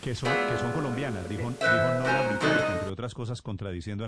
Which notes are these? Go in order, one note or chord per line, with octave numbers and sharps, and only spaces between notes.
F#3 A3 B3 F4 G#4 D5
E3 B4 C5 E5
G#2 F#3 C5 G#5 A#5
C3 F#3 G#3 D4 D#4 A4
D#5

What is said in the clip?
Que son, que son colombianas, dijo, dijo no la británica, entre otras cosas contradiciendo a